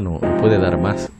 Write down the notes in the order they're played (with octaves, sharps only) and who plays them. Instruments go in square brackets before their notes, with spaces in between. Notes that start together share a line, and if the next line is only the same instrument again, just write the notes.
[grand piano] C3 F3 G#3 D#4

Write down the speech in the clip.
no, no puede dar más